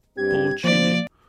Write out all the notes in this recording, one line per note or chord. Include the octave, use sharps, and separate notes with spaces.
G2 C4 G4 G#6
F3 A#3 C5 D5